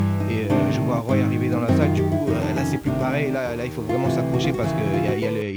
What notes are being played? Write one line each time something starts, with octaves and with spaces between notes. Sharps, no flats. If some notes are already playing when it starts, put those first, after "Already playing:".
Already playing: G2 E3
D#4
D2 C3 D#3 D4
G#2 D#3 C4
B3
F#2 D#3 C4
F4
G4
E4
F2 C3 D#3 D#4
D4
C#4
D2 C3 D#3 D4
D4
D#2 D#3
F4
D2 C3 E3
F#4
F4
F#4
D#2 C#3 E3
F4
F#4
D3 B4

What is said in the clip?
Et euh, je vois Roy arriver dans la salle. Du coup, euh, là, c'est plus pareil. Là, là, il faut vraiment s'accrocher parce qu'il y a, il y, a les- il